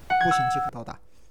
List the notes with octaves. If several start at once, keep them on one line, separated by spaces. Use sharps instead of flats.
F#5
G#6
E6